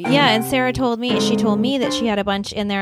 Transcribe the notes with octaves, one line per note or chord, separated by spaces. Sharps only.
D#3 E3 A#3 G5
C3 F#5 G5
C#2 G#2 G#3 C4 D#4 A4
D4 C5